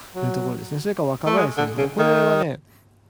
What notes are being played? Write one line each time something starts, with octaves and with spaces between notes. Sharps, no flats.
F#3
A3
G#3
D3
C#3
D#3